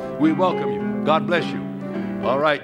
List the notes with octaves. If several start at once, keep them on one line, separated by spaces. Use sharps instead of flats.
C#3 G3 G4
G#4
B2 G#3
C#3 G3 G4
A#2 G3 E4
G4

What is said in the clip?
We welcome you. God bless you. All right,